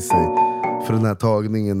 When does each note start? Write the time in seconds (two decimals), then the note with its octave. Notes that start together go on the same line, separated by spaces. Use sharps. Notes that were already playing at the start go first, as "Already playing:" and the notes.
Already playing: B2 A#3
0.10 B2 F#3 A#3 D4 A5
0.37 A5
0.63 B2 F#3 A#3 D4 G5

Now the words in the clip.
sig för den här tagningen.